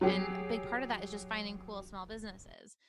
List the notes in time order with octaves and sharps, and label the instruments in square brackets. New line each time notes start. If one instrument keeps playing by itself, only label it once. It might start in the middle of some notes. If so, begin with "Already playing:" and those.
[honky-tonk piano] F#3 G4 G#4